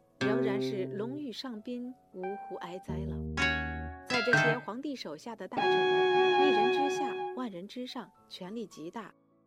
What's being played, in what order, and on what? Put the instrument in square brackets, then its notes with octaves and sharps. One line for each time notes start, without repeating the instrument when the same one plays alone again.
[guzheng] C3
[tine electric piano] G5
D#2
[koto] C#4 F#4 C#5
[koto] E5 F5 [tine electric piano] G#6
[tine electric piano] D3 [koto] D#3 A4 [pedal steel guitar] G#4 E5 G6
[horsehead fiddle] F#4 G#5